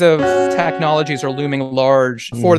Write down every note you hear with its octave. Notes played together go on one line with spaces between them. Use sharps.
C#4 F#4